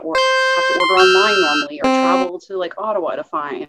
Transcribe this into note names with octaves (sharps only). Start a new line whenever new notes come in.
C5 G6
C6
E6 F6 G6
C4